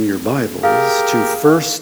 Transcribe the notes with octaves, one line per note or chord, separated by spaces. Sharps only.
G4 G#4 A#4 F5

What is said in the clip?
your Bibles to 1